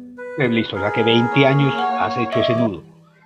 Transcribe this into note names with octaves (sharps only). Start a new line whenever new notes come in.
B4
G#4 A#4 B4
A#3 C#5
F#5
C#5 D#5 E5 D6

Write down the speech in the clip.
Eh, listo, ya que 20 años has hecho ese nudo.